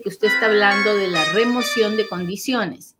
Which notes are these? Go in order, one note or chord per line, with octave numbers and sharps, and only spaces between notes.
C4 F4 B4 B5
C#5 C#6
D#5 D#6
D5 D6